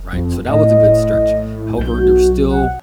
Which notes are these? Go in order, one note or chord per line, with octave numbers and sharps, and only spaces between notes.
F2
A2 D#5
B1 G6
F#4
F#5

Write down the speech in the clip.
right? So that was a good stretch. However, there's still